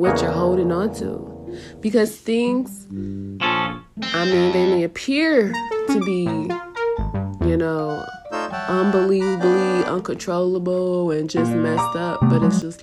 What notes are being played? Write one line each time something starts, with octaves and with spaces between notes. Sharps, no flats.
E2 C#3 A#3 C#5 D#5 F#5
G2
A#1 F3 C#4 A4
C4
F2
A#5
A4
C#4
D6
A2
F4
A#4
G#1
G2
E2
F#5
A3 D#4 F4 C#5 E6 G6
C#5 E5 F#5 G5 A5
A#5 B5 D6 F#6
B3 C#4 D4 D5 G5 D6
A#2
A#5 D6
C3 A3 B3
F3 F#3 G#3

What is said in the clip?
what you're holding on to. Because things I mean they may appear to be, you know, unbelievably uncontrollable and just messed up, but it's just